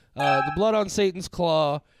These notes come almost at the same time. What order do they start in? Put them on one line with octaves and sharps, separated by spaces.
G#5 G5 E6